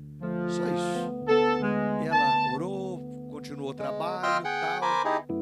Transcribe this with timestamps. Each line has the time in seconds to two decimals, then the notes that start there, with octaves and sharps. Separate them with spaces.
0.21 F3
1.28 A4
1.62 G#3
2.12 A5
3.79 G#3
4.23 F4 D#5 E5 G5 C6 F6
4.44 G#4 F#5 G5
4.82 A#4 C5 G#5 B5 D6
5.05 D#4 E4 G4 G#4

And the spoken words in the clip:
Só isso. E ela orou, continuou o trabalho, tal,